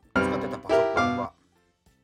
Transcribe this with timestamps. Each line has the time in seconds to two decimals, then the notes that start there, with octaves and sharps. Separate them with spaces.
0.15 B1 G3 C4 F6
0.69 E4 G4 A#4
0.96 B2 F5 D6